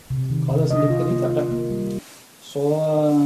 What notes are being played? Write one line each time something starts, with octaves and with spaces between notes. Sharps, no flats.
C3
D#3
C3
D#5
F4
A#3
F4
A#3
G3